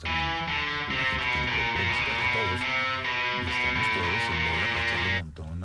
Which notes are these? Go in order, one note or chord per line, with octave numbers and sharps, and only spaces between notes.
E3
D3
C3
B2
A#2
A#2
B2
A#2
B2
C3
B2
B2
A2
A#2
A#2
A#2
A#2
A#2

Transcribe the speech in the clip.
también la gente tiene problemas igual que todos, y estamos todos en bola para echarle un montón